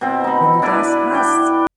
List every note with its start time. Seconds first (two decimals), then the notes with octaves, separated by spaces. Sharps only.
0.01 B2 C4
0.24 D#4 B5
0.62 D4 E4 B4 D5
1.12 D4 E4 G5